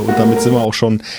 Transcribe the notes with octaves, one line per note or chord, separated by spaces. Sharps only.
A2 G3 A#3 F#4
A#4
A#4